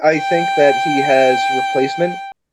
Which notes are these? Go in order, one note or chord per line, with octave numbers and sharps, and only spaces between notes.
G5